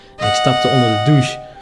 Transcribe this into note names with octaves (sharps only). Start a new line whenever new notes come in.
D#5 F#5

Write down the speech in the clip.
En ik stapte onder de douche